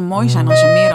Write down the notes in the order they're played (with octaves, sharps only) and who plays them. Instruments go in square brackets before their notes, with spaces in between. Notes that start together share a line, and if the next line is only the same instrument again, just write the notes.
[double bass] B2
[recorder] D#5